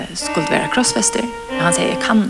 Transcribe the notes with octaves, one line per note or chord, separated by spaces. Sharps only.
D4 D#4
A#4
C4 D4